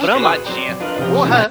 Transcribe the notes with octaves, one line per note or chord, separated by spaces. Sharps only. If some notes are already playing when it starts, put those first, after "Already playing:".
F#4 G#4 B4 C5 F#5
F#3 C4 C5 D5 G5 A#5
D4 F4 A#4 B4 D#5 F5
C3 F3 G5 A#5
B2 E3 A3 C#4 D4